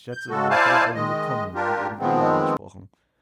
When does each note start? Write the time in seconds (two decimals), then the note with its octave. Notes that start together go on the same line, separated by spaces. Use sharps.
0.12 G6
0.30 C#3 G#3 F#4 A4
0.50 E4 C5 D5 F5 G#5 A5
0.94 D#3 G#3 D#5
1.55 D4 F4 G4 A#4
1.99 D#3 F3 G#3 B3 C4